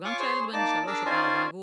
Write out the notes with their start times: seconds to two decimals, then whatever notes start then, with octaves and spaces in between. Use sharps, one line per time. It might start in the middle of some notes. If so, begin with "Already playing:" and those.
0.05 F4 C#5 G#5 C#6 D6
0.20 G#4 C5 C#5
0.53 A#3 D#4 D5 A5 D6
0.87 D4 G#4 A#4 D6 E6
1.06 C#4 D#4 F4 C5 D5 G#5